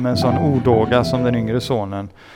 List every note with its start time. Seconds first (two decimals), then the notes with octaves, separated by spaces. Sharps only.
0.12 G1 F#2 E3 E5
0.22 F#5
0.32 G5
0.42 G1 F#2 D#3
0.72 E2 C3 E3 A3 F#5
1.02 C2 C3 E3 G3 E5
1.17 B4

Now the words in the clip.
med en sån odåga som den yngre sonen.